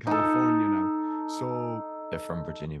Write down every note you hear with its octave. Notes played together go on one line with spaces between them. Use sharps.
D#4 A4